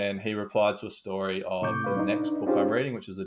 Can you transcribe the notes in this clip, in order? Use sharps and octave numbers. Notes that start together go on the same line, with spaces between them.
A2 C3 C#6 D6 G6
B4 F5
D4 D#4
C#4 D#4 F4 G4 G#4 C5